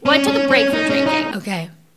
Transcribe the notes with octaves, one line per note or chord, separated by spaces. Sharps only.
C#4
C#4
C#4
D#4
C#4
D#4